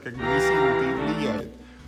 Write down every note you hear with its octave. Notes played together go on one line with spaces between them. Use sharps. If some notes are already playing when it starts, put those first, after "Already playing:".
E3 E4 G4 F5 A#5
A3 D4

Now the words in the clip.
как бы не сильно-то и влияет,